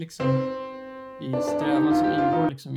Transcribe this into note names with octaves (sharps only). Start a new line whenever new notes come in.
C4
D4
D4
D#4
G4
F4
G4
F4
D#4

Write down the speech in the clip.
liksom i strävan som ingår liksom